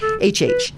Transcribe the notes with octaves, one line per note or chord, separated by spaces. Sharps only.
A4
B4